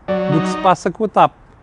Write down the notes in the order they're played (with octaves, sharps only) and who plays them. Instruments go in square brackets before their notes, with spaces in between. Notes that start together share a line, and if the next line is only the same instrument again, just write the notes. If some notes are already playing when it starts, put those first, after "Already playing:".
[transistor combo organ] F#3 [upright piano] D5
[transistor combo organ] D#4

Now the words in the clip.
do que se passa com a TAP.